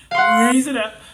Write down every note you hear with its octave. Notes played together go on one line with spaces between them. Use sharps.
F5 F#5 C6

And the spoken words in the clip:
Raise it up.